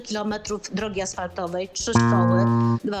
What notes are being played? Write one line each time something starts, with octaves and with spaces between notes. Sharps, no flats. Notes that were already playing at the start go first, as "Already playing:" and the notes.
A#2